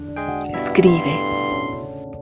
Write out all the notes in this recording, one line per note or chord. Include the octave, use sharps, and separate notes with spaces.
G#3 G#4 G5
G2 B2 E4 E5
C6